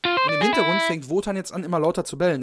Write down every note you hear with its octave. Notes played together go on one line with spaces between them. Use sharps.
F4
C5
D5
G#4
E4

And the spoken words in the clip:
Und im Hintergrund fängt Wotan jetzt an, immer lauter zu bellen.